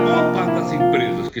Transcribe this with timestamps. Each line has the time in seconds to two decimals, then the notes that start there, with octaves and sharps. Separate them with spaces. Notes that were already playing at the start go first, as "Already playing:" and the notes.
Already playing: C3 F3 A#3 D4
0.13 E4
0.17 D#4
0.48 E4
0.80 F4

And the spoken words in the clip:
maior parte das empresas que